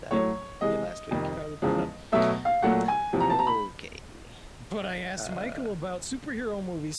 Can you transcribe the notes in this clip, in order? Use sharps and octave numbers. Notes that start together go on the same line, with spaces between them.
A2 F#3 A3 C#5
C3 E3 G#3 D#5
F2 C3 D#3 G3
E2 C#3 F3 G#3
B2 F#3 A3 E5
F5
A#2 F#3 A3 F#5
G#5
E2 C3 F3
A#5
A5
A#5
B5